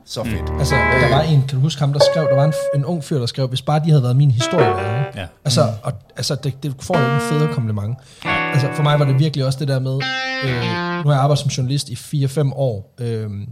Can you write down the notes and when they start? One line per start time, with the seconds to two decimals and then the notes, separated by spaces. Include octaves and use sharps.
0.22 D#2 A#2
0.70 G#3 E4 G#5
2.00 C#5
4.40 E4
4.58 A3 F#4 A#4
4.77 G3
6.94 A#3
8.25 E3 D4 F#4 C#5
10.02 C4
10.47 E2
10.62 F3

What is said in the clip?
så fedt. Altså, der Øh. var en, kan du huske ham, der skrev, der var en, en ung fyr, der skrev, hvis bare de havde været min historielærer, ikke? Ja. Altså, mm. og, altså det, det får jo ikke en federe kompliment. Nej. Altså, for mig var det virkelig også det der med, øh, nu har jeg arbejdet som journalist i 4-5 år, øh,